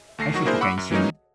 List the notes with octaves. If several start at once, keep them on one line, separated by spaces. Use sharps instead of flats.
D2 A3 A#6 C7
D#3 F#3 F#4 C#6
A#3 D4 E4 G#4 A#4 C5
F#5 B5 C#6 D6 E6
F#2
E3 F#3 G#3 A#3 C#4 D#4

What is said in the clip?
还是不甘心，